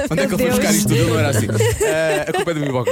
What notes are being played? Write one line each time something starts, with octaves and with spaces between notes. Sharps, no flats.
G#3
G#3
G#3
B2
A2
G#2
A2
G#2
A2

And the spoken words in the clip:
Onde é que ele foi buscar isto tudo? Ele não era assim. Ah, a culpa é da Pipoca.